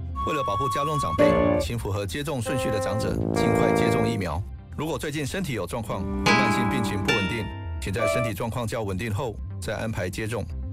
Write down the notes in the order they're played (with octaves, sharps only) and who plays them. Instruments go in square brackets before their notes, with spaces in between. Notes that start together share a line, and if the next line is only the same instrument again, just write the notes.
[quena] C#6
[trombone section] A#1 [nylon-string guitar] F3 D4 [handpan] C#5 D5 [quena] C#6
[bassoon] C4
[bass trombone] A1
[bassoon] A#3
[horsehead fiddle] G3 D4
[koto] G#3 E4
A#4 A5
[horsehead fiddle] D5 E5